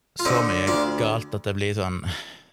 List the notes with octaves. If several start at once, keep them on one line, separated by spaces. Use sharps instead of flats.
F4
D3 C4 D#4
D2 D4 F4